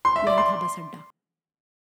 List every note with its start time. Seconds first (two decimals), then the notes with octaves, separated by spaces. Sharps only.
0.05 C6
0.16 E5
0.27 D5
0.38 C6